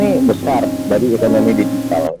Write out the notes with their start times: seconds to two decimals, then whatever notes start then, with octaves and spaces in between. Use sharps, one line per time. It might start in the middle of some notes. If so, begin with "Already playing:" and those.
Already playing: F2 C3 F3 C4 C#4
0.28 G#2 F3
0.43 C4
0.52 C#4
0.61 D#4
0.94 A#2 F3
1.18 D#4
1.27 C#4
1.38 C4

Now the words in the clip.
ini besar dari ekonomi digital.